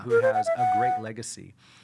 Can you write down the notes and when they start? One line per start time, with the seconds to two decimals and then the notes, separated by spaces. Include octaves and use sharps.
0.10 A#4
0.22 C5
0.34 F#5
0.46 E5
0.57 F#5